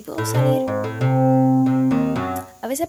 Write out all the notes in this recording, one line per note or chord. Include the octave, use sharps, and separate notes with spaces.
A2
C3
G#2
A2
C3
C3
D#2 D#3
F#2 F#3